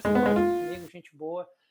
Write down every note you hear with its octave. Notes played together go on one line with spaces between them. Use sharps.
G#3
B3
G#3
F4